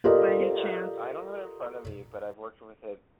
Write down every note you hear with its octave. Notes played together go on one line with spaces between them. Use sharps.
F4 G4 A4 A#4 D5 D#5